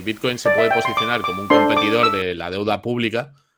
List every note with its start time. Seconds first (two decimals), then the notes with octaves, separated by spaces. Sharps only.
0.46 D5
0.58 E5
0.71 G5
0.85 C6
0.97 D6
1.24 D6
1.50 D4 A4 C5 C6
1.77 D6
2.03 E6